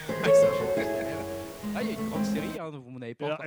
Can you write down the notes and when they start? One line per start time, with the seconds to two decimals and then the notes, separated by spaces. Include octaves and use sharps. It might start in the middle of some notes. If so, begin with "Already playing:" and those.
Already playing: D#3
0.09 E3 G#4 C5
0.25 A4 C#5
0.42 F#2 G#4 C5
0.60 F#4 A4
0.77 F#2 E4 G#4
1.11 F#2
1.47 E2
1.63 G#3
1.80 E2 A3
1.98 A3
2.14 E3 G#3 C4
2.37 C4 D#4